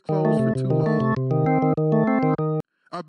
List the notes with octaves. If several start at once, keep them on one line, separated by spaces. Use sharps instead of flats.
D#3
A3
C3
C3
D#3
A3
C3
C3
D#3
C4
D#3
D#3
A3
C4
D#3
D#3